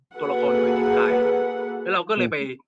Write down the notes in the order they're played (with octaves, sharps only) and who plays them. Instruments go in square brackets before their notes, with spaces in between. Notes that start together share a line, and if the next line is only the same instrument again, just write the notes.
[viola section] A#3 F#4 G#4 A4 B4 F#5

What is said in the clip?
ตัวละครโดยดินไซน์แล้วเราก็เลยไป